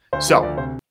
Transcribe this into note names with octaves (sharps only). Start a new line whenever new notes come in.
D2 C5
F3
D2 D5
C3 C5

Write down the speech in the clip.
so